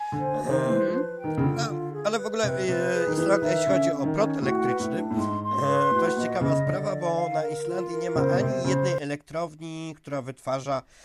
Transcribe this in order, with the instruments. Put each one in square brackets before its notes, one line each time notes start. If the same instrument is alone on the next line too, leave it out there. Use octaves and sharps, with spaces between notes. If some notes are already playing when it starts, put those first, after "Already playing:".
Already playing: [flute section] G#5
[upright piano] D3
[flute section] C5
C5
[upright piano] D#3
[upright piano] E3 [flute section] B4
[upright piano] F3
[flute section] B4
G5
[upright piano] D#3
C#3
[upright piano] D3 [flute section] F4
[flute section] F4
G#4
B4
[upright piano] C3 [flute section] B4
[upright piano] C3 [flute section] B4
[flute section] G#4
[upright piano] D#3
[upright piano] E3 [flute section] B4
[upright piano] D#3 [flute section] E5
[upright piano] D3 [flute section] C#4
[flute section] C#4
[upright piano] D#3
[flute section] C#4
[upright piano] A2 [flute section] F#4
[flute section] B4
[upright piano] A2
[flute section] D4
[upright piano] A2
[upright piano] G#2 [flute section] C6
[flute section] C6
B4
[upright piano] A2 [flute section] F#4
[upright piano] A#2 [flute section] D#5
[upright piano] C#3 [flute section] D#5
[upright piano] D3 [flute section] D5
[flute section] D5
F5
A#4
F4
A#4
[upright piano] C#3 [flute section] C5
[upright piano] B2
[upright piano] C3 [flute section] C5
[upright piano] C#3 [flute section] C5